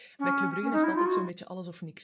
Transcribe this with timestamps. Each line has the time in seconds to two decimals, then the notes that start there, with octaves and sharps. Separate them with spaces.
0.19 C#4
0.62 C#4
0.73 D#4
0.84 E4
0.95 F4
1.06 F#4